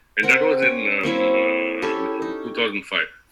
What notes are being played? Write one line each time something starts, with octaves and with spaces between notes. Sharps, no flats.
C4 A#4 F#5
C#4
A#3 C4 E4 C#5
C#4 E4 G4 A4
D#4